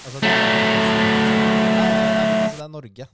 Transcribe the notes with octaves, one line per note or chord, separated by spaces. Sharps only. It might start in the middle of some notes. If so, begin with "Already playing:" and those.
F#3 A3